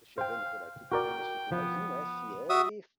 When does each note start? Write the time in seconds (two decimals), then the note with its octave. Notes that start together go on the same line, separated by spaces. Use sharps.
0.18 C5 F5 G5
0.92 F#4 A#4 D5 G5
1.52 F3 B3
2.49 F#4 E5 D#6